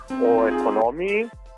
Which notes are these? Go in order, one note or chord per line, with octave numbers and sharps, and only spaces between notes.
C4
D#4
F4
G#4